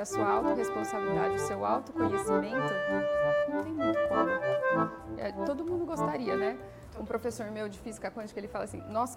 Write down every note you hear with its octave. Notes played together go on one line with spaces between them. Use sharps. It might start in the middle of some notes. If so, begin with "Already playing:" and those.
A2 G4
G4
G3 D4 E4
G4
A2
E3 G3
D3
A3 E4
G2 E4
G4
G3 D4 A4
C5
D3 D5
G3 D4
D3
G3 D4
A2 E5
D5
A3 C4 E4 D5
C5
C3 D5
C5
E3 A3 C4 E4
A2
G3 E4
G2
E3 A3 D4
E2 G4